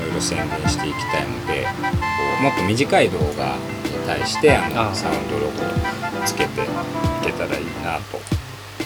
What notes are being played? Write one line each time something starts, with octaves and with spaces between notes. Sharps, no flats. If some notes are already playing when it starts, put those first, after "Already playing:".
Already playing: F1
F2 D3 F3
F1 E5 G5
F5 A5
F2 D3 F3 F5 A5
G5 B5
F1 C6
B5
A5 C6
F2 D3 F3
F1 G5 B5
G5 B5
F2 D3 F3
G5 B5
D2 A5 C6
C3 E3 G3 B3
D2
C3 E3 G3 B3
D2
C3 E3 G3 B3
D2
C3 E3 G3 B3
A2 G5 B5
A5 C6
E3 G3 B3 F4 G5 B5
G5 B5
A2
E3 G3 B3 F4
A2
E3 G3 B3 F4
A2 G5 B5
F5 A5
E3 G3 B3 F4
G5 B5
D2 G5 B5
A4 C5
C3 F3 B3 D4
F4
D2 E4
C3 F3 B3 D4
D2
C3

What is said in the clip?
ろいろ宣伝していきたいので、こうもっと短い動画に対してあのサウンドロゴをつけていけたらいいなと